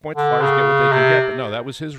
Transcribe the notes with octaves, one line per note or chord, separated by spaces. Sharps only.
D3
C#3
C3